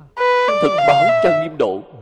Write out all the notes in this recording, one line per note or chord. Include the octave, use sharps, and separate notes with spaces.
B4
D5
F5
E5